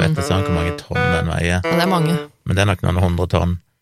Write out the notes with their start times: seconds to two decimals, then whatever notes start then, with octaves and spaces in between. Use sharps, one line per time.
0.17 C#3
0.27 D3
0.95 B3
1.64 E3
1.86 E3
1.98 D3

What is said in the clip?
vet ikke sånn hvor mange tonn den veier, Ja, det er mange. men det er nok noen hundre tonn.